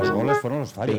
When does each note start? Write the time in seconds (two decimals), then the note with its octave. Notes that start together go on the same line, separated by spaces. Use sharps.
0.01 F#2 D#3 G#3 D#4 F#4
0.28 G#4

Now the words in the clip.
Los ¿eh? goles fueron los fallos.